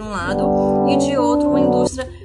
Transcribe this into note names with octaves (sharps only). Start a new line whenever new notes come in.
D3 G3 B3
C#4
D4
D3 F#3 B3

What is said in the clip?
um lado, e de outro, uma indústria